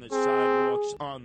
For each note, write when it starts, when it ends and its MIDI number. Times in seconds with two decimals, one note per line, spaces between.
0.12 0.71 60
0.12 0.94 68